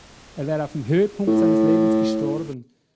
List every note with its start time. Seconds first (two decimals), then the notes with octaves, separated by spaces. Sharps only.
1.27 A2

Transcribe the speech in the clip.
Er wäre auf dem Höhepunkt seines Lebens gestorben.